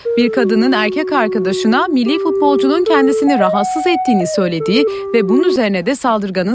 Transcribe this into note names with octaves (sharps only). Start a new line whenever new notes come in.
A#4
A4
G4
F#4
G4
A4
F#5
D#5
F#5
F#5
D#5
D5
A4
A4
G4
F#4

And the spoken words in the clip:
Bir kadının erkek arkadaşına milli futbolcunun kendisini rahatsız ettiğini söylediği ve bunun üzerine de saldırganın